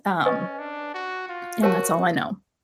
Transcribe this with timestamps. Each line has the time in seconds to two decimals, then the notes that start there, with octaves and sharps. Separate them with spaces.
0.25 C#4 B4 D#5 G#5 C#6
0.59 D4
0.94 F#4
1.29 F4
1.62 F#4 G4 A#4 C#5 F5 A5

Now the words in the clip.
Um, and that's all I know.